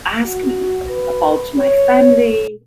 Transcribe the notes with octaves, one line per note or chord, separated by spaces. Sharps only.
F#4
B4
C#5